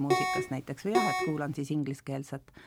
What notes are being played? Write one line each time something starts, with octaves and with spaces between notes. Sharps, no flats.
F#4
F#4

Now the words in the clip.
muusikast näiteks või jah, et kuulan siis ingliskeelset.